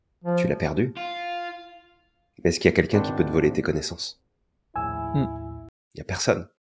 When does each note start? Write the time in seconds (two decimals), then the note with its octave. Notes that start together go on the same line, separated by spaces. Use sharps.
0.24 F3
0.97 F4
2.93 G#1 D4 B4 C5 F#5 G5
4.76 A#1 D#2 A2 E4 G#5 E6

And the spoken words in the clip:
Tu l'as perdu. Est-ce qu'il y a quelqu'un qui peut te voler tes connaissances? Mmh. Il n'y a personne.